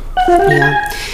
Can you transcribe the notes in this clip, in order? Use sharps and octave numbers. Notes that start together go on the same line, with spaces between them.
F#5
F4
G4
A#5
G#5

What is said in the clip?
Ja,